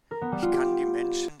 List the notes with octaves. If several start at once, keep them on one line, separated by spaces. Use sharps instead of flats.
A#4
B3
G3
F4
G4